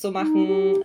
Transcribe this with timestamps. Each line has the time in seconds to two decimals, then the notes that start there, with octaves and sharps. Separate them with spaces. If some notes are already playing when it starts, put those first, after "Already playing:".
0.18 D#4
0.46 G4